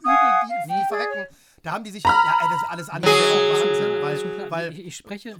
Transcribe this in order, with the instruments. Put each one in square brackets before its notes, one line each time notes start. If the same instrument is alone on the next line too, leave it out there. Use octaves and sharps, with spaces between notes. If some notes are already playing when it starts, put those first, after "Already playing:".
[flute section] F5 F#5 G#5 D#6
F5
G5
G#4 D5
C#5
[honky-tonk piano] A#5 B5 F6
[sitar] F#3 G#4